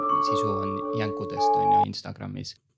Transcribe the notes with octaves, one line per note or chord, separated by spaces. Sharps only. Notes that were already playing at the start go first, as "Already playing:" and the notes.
Already playing: D4 A4 C#5 D6 E6
C#6
D4 A4 C#5
D4 A4 C#5
D4 A4 C#5 G#5
G#5